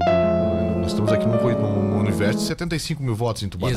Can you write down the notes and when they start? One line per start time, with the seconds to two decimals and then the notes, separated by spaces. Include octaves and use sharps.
0.01 F5
0.07 F3 E5
0.23 G#3
0.40 A2
0.57 A2
0.74 F3
0.91 G#3
1.08 F#3 D#5
1.25 A3
1.33 D5
1.41 C#3
1.58 C#3
1.76 F#3
1.92 A3
2.09 E3
2.26 G#3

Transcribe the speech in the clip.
do, do né, nós estamos aqui num, num, universo de 75 mil votos em Tubarão.